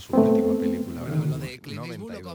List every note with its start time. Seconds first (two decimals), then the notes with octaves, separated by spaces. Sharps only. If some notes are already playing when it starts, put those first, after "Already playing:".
0.13 A3 B3 C4
1.07 D3 D#3